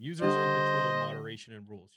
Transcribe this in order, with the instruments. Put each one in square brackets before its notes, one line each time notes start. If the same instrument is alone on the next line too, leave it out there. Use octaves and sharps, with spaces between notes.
[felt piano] D3 G3 [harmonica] C5 D#5